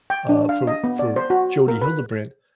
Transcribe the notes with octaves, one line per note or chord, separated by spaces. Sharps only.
G5
D4
F5
D#5
B3
D5
C5
F#4
A#4
B4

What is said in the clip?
uh, for for Jodi Hildebrandt,